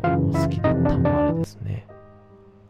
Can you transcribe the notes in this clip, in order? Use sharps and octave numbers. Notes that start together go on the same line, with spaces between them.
F#2 C#3 E3 F4 F5
E4 E5
F2 C3 E3 D#4 D#5
D4 D5
D4 D5
E3